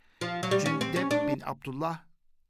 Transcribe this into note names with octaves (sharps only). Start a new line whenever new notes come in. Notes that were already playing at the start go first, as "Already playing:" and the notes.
F3
F#3
G3
C#4
C4
C#4
D4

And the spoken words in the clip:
Cündeb bin Abdullah